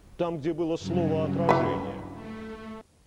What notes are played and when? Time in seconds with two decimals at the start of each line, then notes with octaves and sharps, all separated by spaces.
0.78 G2 C#3 F#3
1.49 E3 B4
2.11 A3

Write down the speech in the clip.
там, где было слово «отражение»,